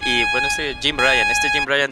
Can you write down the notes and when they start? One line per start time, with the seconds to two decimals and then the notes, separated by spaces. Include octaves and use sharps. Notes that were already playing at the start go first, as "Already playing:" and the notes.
Already playing: G#5
0.99 G#5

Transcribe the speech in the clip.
y bueno, este Jim Ryan, este Jim Ryan